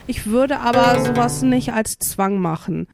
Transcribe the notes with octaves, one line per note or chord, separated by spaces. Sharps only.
C3
E3
D3
B2
D3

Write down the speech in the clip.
Ich würde aber sowas nicht als Zwang machen.